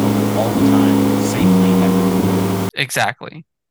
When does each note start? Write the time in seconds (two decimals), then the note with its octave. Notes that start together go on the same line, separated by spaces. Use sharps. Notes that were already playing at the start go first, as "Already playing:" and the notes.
Already playing: A2 G#3 C#4
0.58 A2 G#3 C#4
1.40 G#2 F#3 C#4
2.22 G#2 F#3 C#4